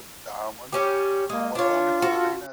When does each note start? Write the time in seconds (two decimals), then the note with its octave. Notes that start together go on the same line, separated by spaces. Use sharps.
0.72 G3 C#4 G4
1.29 G#3 A#3
1.55 D4 F4 C#5
2.02 F#4 A4